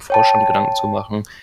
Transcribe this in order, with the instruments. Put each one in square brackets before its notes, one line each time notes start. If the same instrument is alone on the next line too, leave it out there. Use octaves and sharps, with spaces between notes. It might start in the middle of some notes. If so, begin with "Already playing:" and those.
[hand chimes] C#5 G5 A5